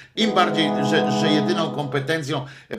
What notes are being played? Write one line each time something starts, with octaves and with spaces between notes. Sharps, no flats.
G#2 E3 G#3 B3